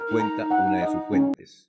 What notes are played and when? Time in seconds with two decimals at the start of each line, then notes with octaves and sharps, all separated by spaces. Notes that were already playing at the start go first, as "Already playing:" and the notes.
Already playing: A#4
0.08 D#4
0.20 A#5
0.51 F#5
0.82 D#5
1.12 C#4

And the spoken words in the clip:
cuenta una de sus fuentes.